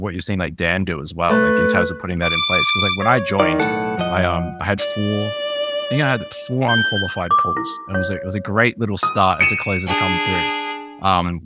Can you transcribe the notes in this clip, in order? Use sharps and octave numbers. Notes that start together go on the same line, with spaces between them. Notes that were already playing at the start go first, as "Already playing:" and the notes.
A3 B4
D6
C#5
D#3 D5
B1 A2 A4 F#5
F2 F3 D#5
D5
G6
D6
E4
C#5
D#6
C#7 D#7 E7
D4 G#4